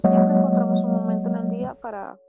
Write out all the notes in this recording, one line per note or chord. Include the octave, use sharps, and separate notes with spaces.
F#3 G#3 A#3 C#5 D#5 F#5